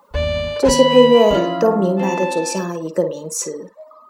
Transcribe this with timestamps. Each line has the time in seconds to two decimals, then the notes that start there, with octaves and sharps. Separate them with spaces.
0.14 G1 D#2 D5
0.66 D#3 B3 G#5 B5
1.31 E3 F3 C#4 E4 F4
1.99 C4 A5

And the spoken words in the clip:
这些配乐都明白地指向了一个名词：